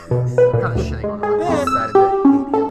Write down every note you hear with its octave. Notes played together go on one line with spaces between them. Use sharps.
B2
B4
A#2
D2
G#3
G#4
F2
E6
G4
C#4
A4